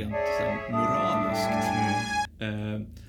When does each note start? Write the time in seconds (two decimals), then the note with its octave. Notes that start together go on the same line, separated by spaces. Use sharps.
0.11 G#4 C#5 D5 E5 A5
0.72 A2 G3 D4 A4 E5 A5 D#6
1.31 A4 G5 G#5